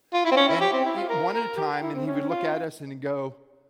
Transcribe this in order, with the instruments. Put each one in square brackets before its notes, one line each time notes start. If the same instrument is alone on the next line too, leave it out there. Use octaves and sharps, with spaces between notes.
[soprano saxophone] F4
E4
C4
C#4
E4
G4
C4
E4
F4
A#4
A#4
G4
E4
C4
C#4
F4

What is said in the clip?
and it, one at a time, and he would look at us and he'd go,